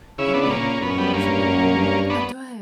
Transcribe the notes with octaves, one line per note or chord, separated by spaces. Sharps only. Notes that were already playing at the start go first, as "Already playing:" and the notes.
C#3 C#4 E4
B3 D4
B3
A#2 A#3 C#4
F#2 B3
C#4
G3 B3
G2 A#3 C#4
F#2
G2
B3 D4